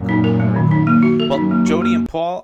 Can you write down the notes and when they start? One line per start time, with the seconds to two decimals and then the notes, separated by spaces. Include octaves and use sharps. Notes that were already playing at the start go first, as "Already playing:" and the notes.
Already playing: F#2 A#2
0.09 D#4
0.24 A#4
0.40 A3
0.56 D#3
0.71 D#4
0.87 A#3
1.03 F#4
1.20 A4
1.34 F#2 D#4
1.51 A#3
1.66 F#4
1.82 A#3